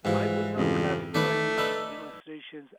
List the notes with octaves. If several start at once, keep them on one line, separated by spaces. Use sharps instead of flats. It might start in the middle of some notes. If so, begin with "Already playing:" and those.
G#2 E3 F3 G3
F2 C#3 E3 G3
D#3 A3 B4 C#5 D5
D4 D#4 B4 E6